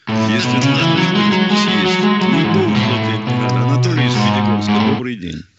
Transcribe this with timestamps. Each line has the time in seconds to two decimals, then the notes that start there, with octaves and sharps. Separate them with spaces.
0.09 A2
0.45 B2
0.62 C#3
0.80 E3
0.97 F#3
1.15 G#3
1.32 F#3
1.50 G#3
1.68 F#3
1.86 F#3
2.03 G#3
2.21 F#3
2.33 E3
2.44 G#2
2.56 G#2
2.68 G#2
2.75 B2
2.80 A2
3.27 B2
3.97 B2
4.15 G#2
4.68 G#2
4.80 A2